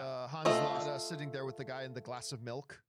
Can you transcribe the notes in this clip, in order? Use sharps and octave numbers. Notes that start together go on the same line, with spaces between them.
A3 F4 A4 D#5